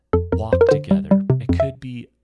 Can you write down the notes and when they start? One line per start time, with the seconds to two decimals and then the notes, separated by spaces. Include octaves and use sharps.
0.13 F2 A4
0.32 F2 A#4
0.53 F2 C5
0.61 A#4
0.69 D3 C5
0.91 G3
1.11 G3
1.30 C3
1.49 F2
1.60 E5